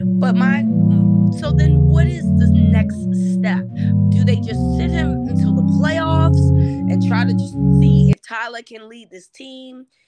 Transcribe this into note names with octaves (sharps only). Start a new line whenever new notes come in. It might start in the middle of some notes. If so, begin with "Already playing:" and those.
Already playing: A#2 F#3
A3
A2 E3 G3 A#3
D#2 C#3 E3
F2 D3 F#3 A3
G#3
A#2 F#3
G#2 D#3 G3 A#3
D2 C3 F3 B3
B3
G2 E3 G3 C4
C#4
F2 C#3 F3
A2 F#3
D2 C#3 F#3 C#4